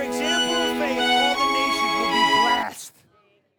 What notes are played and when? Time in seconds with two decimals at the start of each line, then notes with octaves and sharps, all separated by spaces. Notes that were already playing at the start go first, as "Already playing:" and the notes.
Already playing: B3 E4 G#4
0.22 F#6
0.98 F#5
1.36 C#4 E4 G#4 C#6
2.12 B5